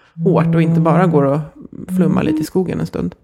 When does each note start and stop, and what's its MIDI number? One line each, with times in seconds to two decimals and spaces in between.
0.17 1.20 52
1.88 2.18 54
2.25 2.43 63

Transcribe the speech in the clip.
hårt och inte bara går och flummar lite i skogen en stund.